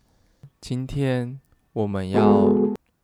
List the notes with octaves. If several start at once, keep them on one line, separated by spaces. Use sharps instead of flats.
G#3 B3 F#4 G#4 A4